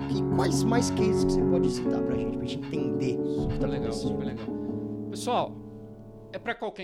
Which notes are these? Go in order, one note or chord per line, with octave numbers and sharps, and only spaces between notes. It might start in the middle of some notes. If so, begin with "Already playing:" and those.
Already playing: C#2
C#3 F#3
C#2
C#3
F#3
F#2
C#3 F#3
F#2
C#3 F#3
B2
A3 C#4
B2
A3 C#4
C#3
F#3 A3 D4
C#3
F#3 A3 D4
D2
D3 G#3 C#4
D2
D3 G#3 C#4
A2
G#3 D4
A2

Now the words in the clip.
e, e quais mais cases que você pode citar pra gente, pra gente entender super o que tá legal, acontecendo? Super legal. Pessoal, é para qualquer